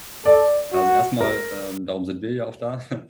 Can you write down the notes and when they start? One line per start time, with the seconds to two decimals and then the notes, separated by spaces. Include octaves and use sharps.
0.25 A4 D5
0.73 F#4
1.21 A#4